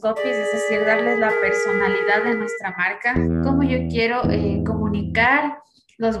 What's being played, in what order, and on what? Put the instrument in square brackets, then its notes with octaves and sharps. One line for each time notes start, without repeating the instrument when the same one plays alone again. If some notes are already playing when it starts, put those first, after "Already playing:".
[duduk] G#4 [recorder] D5 [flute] B6
[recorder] A#4
[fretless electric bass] E2
E2 G#2